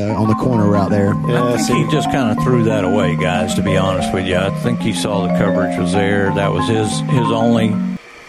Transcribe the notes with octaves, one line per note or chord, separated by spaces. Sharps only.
C4 A#5
A3 C#6
C6
F3
A#5
F3
C4 C6
A3
D#3
D#3
C4 C#6
A3
D#3 C6
D#3
F5
C#4 F#5
A#3
D#3
D#3
C#4
A#3
D#3
D#3
A3 D#5
F#3
D#3 C#5
C5
D#3 C#5
A3 F5
F#3
D#3 D#5
D#3
F3
C4
C4
F3
F5
F3 D#5
C5
C4 C#5
D#5
C4 F5
F3
C4 F#5
A3
D#3 A5
D#3
C4 C6
A3
D#3
D#3
A#5
C#4 C6
A#3
F#3
F#3